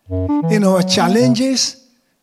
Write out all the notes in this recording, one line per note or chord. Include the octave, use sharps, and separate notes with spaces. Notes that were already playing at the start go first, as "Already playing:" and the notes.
F#2
D4
E3
F#3
A#3
C3